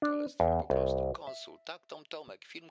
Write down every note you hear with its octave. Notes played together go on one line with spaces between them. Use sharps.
D4
E2
C2
E5